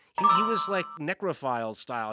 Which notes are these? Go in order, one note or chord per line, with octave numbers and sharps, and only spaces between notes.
A#5
D6
E6
C6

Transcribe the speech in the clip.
He he was like necrophile style.